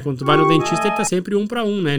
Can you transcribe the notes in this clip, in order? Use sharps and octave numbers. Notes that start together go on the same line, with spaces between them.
F4 G4 C#6
A3 D#5 G#5 A5 E6